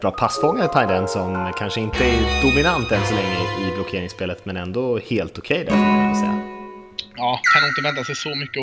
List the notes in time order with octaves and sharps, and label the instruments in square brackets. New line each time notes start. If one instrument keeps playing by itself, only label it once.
[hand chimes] D#6
E4 G#4 C#5
F5 C6
A#4 C#5 G#5 A#5 E6 F6
A#4 F5 A5 C6 F6 F#6
[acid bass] C#2 [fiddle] F#4
[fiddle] D#6
[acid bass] G#2 [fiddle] F4 B4
[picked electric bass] G#3 [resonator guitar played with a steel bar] F#4 B4 C#5
[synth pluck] E6 F6 A#6 B6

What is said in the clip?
bra passfångare tight som kanske inte är dominant än så länge i blockeringsspelet men ändå helt okej okay där får man ändå säga. Ja, kan nog inte vänta sig så mycket